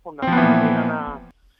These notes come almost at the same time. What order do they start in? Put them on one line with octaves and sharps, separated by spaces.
C4 F3 B3 E3 A#2